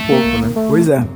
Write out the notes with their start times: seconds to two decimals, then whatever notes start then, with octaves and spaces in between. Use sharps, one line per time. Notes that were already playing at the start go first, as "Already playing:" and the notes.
Already playing: A3
0.12 A#3
0.56 A3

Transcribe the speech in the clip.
pouco, né? Pois é.